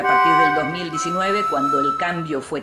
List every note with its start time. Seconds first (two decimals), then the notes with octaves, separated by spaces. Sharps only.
0.03 G4 F#5 C6
0.92 E6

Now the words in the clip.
a partir del 2019, cuando el cambio fue